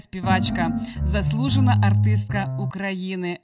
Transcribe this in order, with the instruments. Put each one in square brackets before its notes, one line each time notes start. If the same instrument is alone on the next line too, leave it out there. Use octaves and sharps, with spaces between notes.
[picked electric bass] G2 A#2 G3 A#3
G1 A3 A#3 C4
D2
D3
G#2 G#3
C3